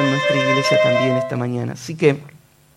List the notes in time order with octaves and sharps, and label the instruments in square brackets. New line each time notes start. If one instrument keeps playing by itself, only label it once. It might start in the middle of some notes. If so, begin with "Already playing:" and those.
Already playing: [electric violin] C5 [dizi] D5
[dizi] D#5
E5